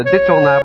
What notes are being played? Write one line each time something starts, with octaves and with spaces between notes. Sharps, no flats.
C#5